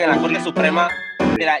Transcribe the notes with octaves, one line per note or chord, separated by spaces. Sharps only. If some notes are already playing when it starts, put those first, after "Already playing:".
F3 B3 E4 G4
F#3 A3
G#6 A6 C7
E2 A2 D3 F#3 G3 C4